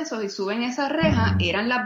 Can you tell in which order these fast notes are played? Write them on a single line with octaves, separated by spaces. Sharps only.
F3 G#3 F#3 F#2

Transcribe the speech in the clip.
esos y suben esa reja, eran las